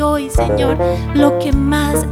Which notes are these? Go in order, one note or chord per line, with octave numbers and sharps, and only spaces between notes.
A#2
G#2
B2
D#3
F3
F3
D#3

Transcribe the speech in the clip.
hoy, Señor, lo que más